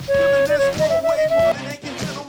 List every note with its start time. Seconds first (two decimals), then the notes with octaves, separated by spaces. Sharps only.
0.08 C#5
0.49 D5
0.58 C#5
0.79 D#5
0.89 E5
1.03 E5
1.16 D#5
1.30 E5